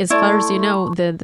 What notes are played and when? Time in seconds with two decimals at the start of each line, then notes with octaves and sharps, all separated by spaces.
0.10 A3 E4 D5 A5 C6 C#6